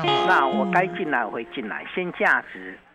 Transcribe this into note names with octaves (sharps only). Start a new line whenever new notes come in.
F4 G#4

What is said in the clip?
那我该进来我会进来，先价值